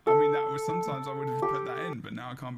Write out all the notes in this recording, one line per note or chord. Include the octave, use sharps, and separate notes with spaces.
A4
G4